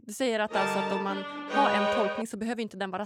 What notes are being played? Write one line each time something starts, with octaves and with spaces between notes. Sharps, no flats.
D3 G3 A#4 D#5 A5
D4
G#3 B4 C#5 D#5 G5